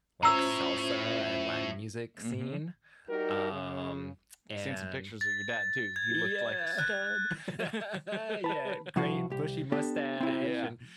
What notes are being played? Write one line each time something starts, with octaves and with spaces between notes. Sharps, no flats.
A2 C#4 F4 C5 C#5 A#5 E6
G3 D#4 F#4 G4 A#4
C#3
A6
G#6
F#6
B4 A5
C2 F3 E4 F#4 B4 F5
C2 G4
B3 D4 G4 A4
C4 E4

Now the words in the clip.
like salsa and Latin music scene. Um, I've Mm-hmm. seen some pictures of your dad too. He looked like a stud. yeah, great bushy mustache. Yeah. And